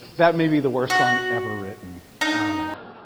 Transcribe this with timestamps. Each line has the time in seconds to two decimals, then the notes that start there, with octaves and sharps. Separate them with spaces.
0.90 F#4
2.21 D#4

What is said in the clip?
that may be the worst song ever written. Um,